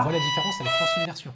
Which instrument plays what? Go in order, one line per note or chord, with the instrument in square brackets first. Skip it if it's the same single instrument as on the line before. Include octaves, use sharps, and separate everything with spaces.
[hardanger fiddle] B5
E5